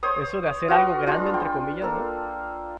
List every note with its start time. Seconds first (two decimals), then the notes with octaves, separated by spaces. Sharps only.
0.03 C5 C#5 D#6
0.46 C#5
0.68 F4 F#4 B4
1.07 G#3 D4 F4
1.34 G5
1.82 A#3 A4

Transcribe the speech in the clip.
eso de hacer algo grande, entre comillas, ¿no?